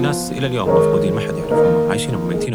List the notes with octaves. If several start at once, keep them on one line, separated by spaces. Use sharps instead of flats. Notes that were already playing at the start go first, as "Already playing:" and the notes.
Already playing: F3 B3 F4
D#3 G#3 D#4 A#4 C#5
D#3 A#3 D#4 A#4
G#3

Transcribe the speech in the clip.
ناس إلى اليوم مفقودين ما حد يعرف هم عايشين هم ميتين